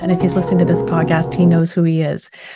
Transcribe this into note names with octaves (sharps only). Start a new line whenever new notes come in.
E4
F#4
C#2 G#4
B4
A#4
B2 G#3
G#4
F#4
C#2 G#4
B2 G#3